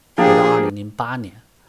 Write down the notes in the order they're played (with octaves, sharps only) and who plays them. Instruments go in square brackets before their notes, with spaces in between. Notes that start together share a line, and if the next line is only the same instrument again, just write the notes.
[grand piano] F3 A#3 D4 G4 [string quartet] G#4